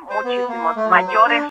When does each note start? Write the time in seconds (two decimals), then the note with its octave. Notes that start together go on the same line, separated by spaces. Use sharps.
0.10 C5
0.25 B3
0.49 A#3
0.76 A3
0.90 F#3
1.08 C5
1.27 D4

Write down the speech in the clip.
muchísimos mayores